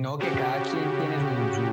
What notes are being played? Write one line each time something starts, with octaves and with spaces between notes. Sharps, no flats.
C#3 F#4 G4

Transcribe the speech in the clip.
no, que cada quien tiene su,